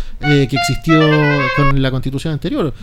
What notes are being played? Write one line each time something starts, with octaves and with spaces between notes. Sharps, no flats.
F#5
F5
E5
D5
C5
B4
C5
C#5
C5
C#5